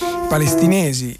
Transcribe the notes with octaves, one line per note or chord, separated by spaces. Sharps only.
F4
E3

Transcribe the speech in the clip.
palestinesi.